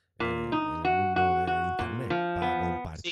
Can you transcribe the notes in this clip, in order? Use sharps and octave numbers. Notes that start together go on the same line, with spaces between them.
A#2
D#4
F#4
F#4
F#4
A#2
F3
B3